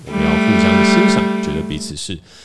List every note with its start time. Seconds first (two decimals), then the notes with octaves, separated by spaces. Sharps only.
0.11 G3 A3